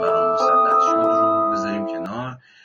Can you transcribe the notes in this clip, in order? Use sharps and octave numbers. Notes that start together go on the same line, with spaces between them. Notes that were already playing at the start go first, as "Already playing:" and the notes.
Already playing: A3 D6
E6
C4 D#6
E6
E4
D#6